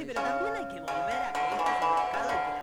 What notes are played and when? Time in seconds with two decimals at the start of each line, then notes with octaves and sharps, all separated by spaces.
0.16 C#3
0.88 C#3
1.11 D3
1.35 D3
1.52 F#3
1.59 E3
1.66 D3
1.82 E3
1.97 D3
2.14 C#3
2.29 D3